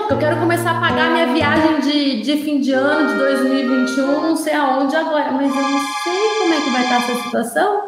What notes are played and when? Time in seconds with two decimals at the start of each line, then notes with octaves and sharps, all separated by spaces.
0.10 A#2
0.90 B3
1.41 A2
1.56 D#4
2.72 A#2 G4
2.92 A#4 D#5
3.68 A#4
4.05 C#3 F4
5.42 G#5 C6 D6